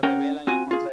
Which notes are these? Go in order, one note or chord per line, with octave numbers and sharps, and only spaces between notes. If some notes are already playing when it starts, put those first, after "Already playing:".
C#4 A#4 F#5 G5
C4 F4 F#4 G#5
F4 G#4